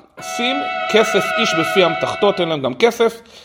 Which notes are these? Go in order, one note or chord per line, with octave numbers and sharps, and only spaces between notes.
E5 F#5